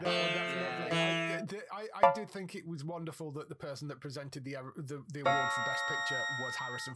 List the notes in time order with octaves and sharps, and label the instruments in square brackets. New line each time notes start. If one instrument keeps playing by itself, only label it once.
[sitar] F3 A3
E3
[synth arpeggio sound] C#5 F5 A5 B5 D6
[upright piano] C#5 F5 C#6 [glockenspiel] A5 E6 F6 [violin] A#6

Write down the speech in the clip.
that one. That's yeah. lovely. I did think it was wonderful that the person that presented the uh, the, the award for best picture was harrison